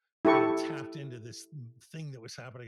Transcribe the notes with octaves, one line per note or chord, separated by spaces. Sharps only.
E4 G4 A4 C#6